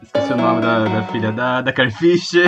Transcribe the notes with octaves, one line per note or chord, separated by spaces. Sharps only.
C#4 D5
F#3 E4
F#3 E4
F#3 F#4
F#3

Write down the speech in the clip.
Esqueci o nome da, da filha da, da Carrie Fisher.